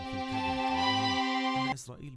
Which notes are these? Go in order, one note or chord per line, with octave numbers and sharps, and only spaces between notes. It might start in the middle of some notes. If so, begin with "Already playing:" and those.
Already playing: C4 G4
A5
B5
C6